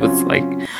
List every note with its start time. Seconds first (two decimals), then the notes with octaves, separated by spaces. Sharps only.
0.01 C#3 F#3 C4 C#4 F4
0.28 C#4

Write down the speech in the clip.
was like,